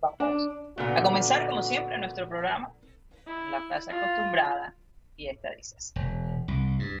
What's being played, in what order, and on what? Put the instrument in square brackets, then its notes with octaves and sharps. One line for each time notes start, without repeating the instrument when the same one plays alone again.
[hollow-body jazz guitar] D4
[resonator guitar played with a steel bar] A#2 D3 B3 [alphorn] F#4
[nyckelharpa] E4
F4
[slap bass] E1
C2
G2